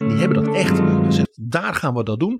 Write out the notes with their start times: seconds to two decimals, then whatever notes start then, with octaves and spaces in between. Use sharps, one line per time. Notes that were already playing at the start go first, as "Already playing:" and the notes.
0.01 D2 A3 C#4
0.44 D4 A4
0.63 G2 D#3 F#3 G#3 C4 F4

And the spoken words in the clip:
Die hebben dat echt gezegd, daar gaan we dat doen.